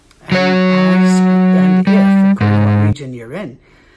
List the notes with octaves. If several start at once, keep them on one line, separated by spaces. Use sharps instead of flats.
F#3 C#5
G3
G#2